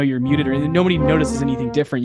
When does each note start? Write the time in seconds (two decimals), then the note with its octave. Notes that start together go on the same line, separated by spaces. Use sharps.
0.24 F#1 E2 C3 C4
0.94 D2 C#3 C4
1.31 A#3